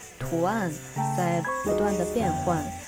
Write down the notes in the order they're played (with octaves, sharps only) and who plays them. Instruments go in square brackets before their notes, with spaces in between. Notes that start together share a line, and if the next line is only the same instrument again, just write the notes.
[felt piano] C3
[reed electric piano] C#3 G5 A5 [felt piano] A3 A#5
[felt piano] C4 B5 [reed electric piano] C#6 G#6
[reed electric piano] D#2 G#4 D#5 [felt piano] G3 D#4 F#4
[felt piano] G1 [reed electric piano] F2 G5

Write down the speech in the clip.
图案在不断的变换，